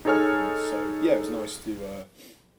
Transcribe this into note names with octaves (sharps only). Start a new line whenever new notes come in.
D#4 G#4 A4 C#5 G#5 F6